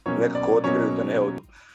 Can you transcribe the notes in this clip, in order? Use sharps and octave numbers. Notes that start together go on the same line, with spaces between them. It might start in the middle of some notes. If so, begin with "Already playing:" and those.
B2 F#3 A#3 C#4 C#5
D5
B2 F#3 A#3 C#4 C#5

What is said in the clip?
nekako odigraju da ne odu.